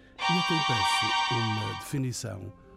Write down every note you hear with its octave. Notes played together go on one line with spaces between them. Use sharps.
G5 A#5 B5 C#6 D6 G6